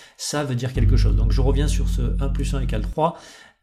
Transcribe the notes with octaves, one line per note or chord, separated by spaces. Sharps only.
G1 F2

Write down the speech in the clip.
ça veut dire quelque chose. Donc je reviens sur ce 1 plus 1 égale 3.